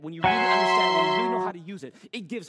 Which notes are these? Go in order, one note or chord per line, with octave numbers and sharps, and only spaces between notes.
F#3 E5 F#5 G#5 C6